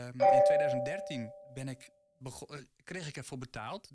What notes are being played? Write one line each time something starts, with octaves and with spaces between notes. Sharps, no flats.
C#5 D5 G5